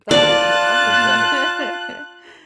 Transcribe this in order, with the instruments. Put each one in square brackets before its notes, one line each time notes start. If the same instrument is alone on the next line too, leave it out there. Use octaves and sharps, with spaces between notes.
[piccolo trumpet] F4 [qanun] D5 [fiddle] A5 [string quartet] F#6